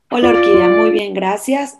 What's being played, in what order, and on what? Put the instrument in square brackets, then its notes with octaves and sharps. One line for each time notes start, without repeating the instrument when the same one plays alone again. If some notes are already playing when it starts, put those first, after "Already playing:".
[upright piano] F4 [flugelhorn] D5
[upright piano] F4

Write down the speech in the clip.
Hola Orquídea, muy bien, gracias.